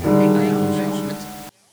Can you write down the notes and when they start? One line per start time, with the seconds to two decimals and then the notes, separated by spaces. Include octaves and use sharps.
0.04 D3 D#3 G3 G#3